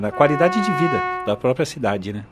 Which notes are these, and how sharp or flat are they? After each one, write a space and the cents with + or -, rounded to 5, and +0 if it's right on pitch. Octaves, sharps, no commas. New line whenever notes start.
F#4 -20